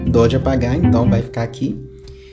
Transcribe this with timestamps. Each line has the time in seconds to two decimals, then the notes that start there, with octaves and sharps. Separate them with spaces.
0.06 E2
0.83 F2 G#2 B3
1.02 B1 G#2 G3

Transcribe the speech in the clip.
dó de apagar, então vai ficar aqui.